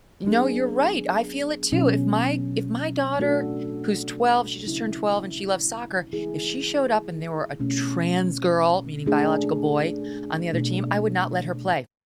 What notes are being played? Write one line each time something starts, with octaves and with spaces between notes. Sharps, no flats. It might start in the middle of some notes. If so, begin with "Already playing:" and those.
F#3 B3 D4 G#4
B2 F#3 C#4
A3 D4 F#4 A4
C#3 F#3 C#4 E4
E3 A3 E4 G#4
B2 A3 C#4
A3 D4 G#4
B2 A3 D4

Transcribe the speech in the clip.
No, you're right. I feel it too. If my if my daughter who's 12, she just turned 12 and she loves soccer, if she showed up and there were a trans girl, meaning biological boy, on the other team, I would not let her play.